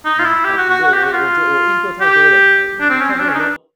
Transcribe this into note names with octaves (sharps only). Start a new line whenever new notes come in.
D#4
F4
E4
G4
F#4
F#4
F#4
G4
F#4
F4
G4
D4
C4
C#4
C4
D4
C#4
D#4
D4